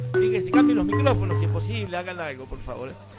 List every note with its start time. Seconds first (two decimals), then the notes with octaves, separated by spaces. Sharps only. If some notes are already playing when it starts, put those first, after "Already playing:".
Already playing: B2
0.14 F#4
0.54 D4
0.93 G#2
1.31 G#2